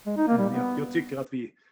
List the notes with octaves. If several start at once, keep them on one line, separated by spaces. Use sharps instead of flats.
G#3
D#4
A#3
G3
B3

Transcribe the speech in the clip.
Mm. Jag, jag, tycker att vi,